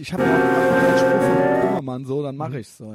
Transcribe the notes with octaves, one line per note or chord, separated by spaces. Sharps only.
C3 F3 A#3 C#4 F#4 C5
C3 F3 A#3 C#4 F#4
C3 F3 A#3 C#4 F#4 C#5
D5
D#5
E5